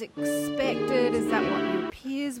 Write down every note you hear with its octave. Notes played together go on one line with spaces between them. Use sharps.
D3 D5
D#2 G#4
D2 E4 F#4 G4